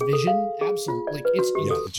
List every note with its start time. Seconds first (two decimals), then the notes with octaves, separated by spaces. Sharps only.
0.01 G#4
0.13 A4
0.27 F5
0.61 G#4
0.88 F4
1.07 D5
1.25 B4
1.39 F#4
1.55 G4
1.71 A4